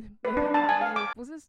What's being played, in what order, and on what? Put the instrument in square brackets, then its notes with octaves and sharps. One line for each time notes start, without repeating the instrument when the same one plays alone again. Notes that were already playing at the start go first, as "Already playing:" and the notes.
[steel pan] B4
D4
A5
G#5
F5
D6